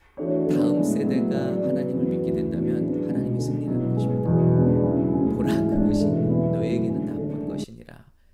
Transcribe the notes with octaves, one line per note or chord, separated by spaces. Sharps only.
E3 A3 D4 F#4 C#5
D3 F#3 B3 D4
A2 G#3 B3
A2 F#3 B3
F#3 C#4 G#4 D5
C#3 F#3 B3
F#2 E3 B3 F#4 B4
D2 C#3 E3
A2 E3 B3 D4 F#4
F#3 B3 D4 G#4 B4
C#2 B2 G#3 C#4
D3 G#3 C#4
B2 F#3 B3 E4
G#2 F#3 C#4 G#4 B4
E2 B2 F#3
C#3 G#3 B3 D4 G#4
C#3 F#3 C#4 E4
D2 C#3 G#3 C#4 G#4
G#2 E3 G#3 C#4 E4
G#2 G#3 D4
E2 B2 A3 E4
F#2 E3 B3 E4
A2 F#3 A3 E4
D3 G#3 C#4
D3 A3 D4
D3 G#3